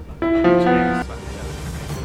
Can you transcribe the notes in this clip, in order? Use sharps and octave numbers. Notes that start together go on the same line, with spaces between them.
E4
F3
B3